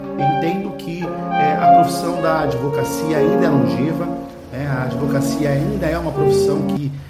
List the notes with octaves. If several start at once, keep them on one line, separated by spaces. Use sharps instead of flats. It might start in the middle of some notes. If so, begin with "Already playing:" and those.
Already playing: G3 C#4
G5
F3 G#3 C#4 G#5
G5
F5
C#5
A#4
F3 A#3 C#4 A#4
G#4
E3 A#3 C#4
G3 A#3 C#4 G4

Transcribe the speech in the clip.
entendo que é, a profissão da advocacia ainda é longeva, é, a advocacia ainda é uma profissão que